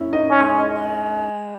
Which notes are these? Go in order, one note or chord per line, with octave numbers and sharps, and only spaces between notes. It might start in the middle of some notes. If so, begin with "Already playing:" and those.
Already playing: C#4 E4 E5
D#4 D#5
C#4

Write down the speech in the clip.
Ale